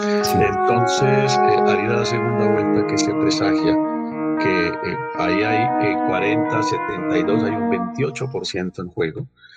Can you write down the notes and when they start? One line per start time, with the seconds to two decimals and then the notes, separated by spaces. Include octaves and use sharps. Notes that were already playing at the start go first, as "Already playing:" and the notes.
Already playing: G#3
0.21 F#4
0.46 F#4
0.73 C#4
0.98 G#3
1.24 F#4
1.50 G#3
1.77 G#3
2.02 F4
2.28 G#3
2.55 D#3
2.81 F4
3.07 D#3
3.33 D#3
3.58 D#4
3.84 A#3
4.12 D#3
4.37 D#4
4.64 A#4
4.89 A#4
5.15 D#4
5.41 B3
5.68 D#4
5.93 B3
6.19 D#3
6.45 B4
6.72 F4
6.98 D#3
7.24 A#3
7.49 A#3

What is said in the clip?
Entonces, haría la segunda vuelta que se presagia que eh, ahí hay eh, 40, 72, hay un 28% en juego.